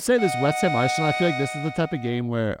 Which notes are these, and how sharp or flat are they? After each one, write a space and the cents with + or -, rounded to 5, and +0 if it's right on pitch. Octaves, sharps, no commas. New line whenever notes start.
D#5 +0 F#5 +0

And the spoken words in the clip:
say this West Ham Arsenal. I feel like this is the type of game where